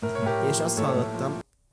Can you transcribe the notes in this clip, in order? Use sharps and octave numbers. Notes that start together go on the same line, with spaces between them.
A2 A#4
C#5
A2 G4 A#4
F3
A#3
A2 A4 C#5
A2
F3